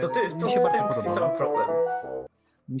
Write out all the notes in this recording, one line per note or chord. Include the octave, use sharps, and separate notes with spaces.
A#5
E4
B3
G#5
D#5
F3
E4
D3
A#5
E3
F#5
C2